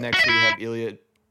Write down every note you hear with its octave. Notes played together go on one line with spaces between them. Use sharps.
F#4
E5
D#5
E4